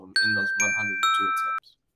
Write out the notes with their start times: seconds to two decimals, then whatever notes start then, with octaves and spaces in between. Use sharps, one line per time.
0.16 G6
0.60 D7
1.03 E6